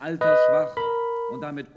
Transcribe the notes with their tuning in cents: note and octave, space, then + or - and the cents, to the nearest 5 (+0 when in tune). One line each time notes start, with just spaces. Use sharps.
B4 +10 D#5 +0
A#4 +0 B5 +0